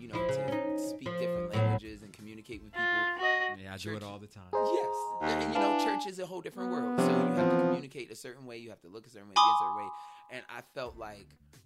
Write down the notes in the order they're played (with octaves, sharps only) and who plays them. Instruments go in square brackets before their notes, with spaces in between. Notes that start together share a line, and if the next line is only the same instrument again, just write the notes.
[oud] F3 E4
C#3
C#4 D#4
F3
A2 F#3 B3
[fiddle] F4
F#4 D#5
[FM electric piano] G#4 C5 D#5 [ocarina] A#5
[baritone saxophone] D#2
[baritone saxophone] D4 [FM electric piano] E4 B4 F5 [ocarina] G#5
[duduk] B3
[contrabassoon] C3 [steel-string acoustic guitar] F3 D4 C#5
[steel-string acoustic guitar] E3 C4 [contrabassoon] F3
[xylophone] G#5 B5 C6 D6 D#6